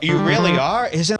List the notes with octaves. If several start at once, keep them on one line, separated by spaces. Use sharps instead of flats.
D3
G3
D3
F3